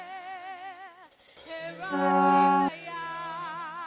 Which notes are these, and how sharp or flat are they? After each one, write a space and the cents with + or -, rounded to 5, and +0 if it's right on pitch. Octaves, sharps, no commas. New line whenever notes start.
F#3 +30 C#4 +0